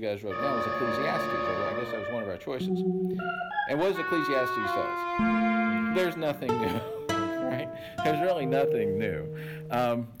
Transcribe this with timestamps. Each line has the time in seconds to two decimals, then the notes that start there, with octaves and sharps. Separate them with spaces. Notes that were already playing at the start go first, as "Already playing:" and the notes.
0.31 D2 A#2 C#5 D5 D#6
2.60 F#3
3.19 F5
3.51 G#5
3.95 F#4
4.62 F4
5.19 A3 A#3
6.49 A4
7.09 E4
7.98 F4
8.40 D#3